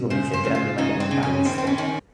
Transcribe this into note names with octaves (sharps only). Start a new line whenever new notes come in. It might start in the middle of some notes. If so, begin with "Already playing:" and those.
C#3 C5
C5
C#3
F4
C#3 D#4
C4
C#3
C#4
D#3 C4
C4
C#4
D#3